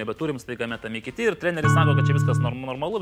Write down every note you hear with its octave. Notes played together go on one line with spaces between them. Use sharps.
A2 D3 C#6 F#6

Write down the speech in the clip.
nebeturim, staiga metami kiti ir treneris sako, kad čia viskas normalu,